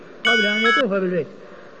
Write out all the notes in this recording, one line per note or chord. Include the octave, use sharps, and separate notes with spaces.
F#6 C#7 F#7
E6 G#6